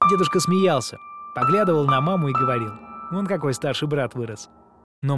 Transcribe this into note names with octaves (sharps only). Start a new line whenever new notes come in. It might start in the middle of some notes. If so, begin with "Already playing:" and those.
D6
E6
D6
E6